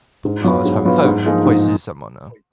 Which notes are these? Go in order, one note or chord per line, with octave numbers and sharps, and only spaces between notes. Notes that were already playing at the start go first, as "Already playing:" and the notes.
G#2
F#3 B3 F4 B4
G#2
F#3 B3 F4 B4
G#2
F3 A#3 D#4 G#4
G#2